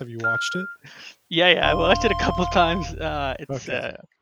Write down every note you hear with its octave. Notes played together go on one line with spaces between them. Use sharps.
F6
D#1 D4 F5 C6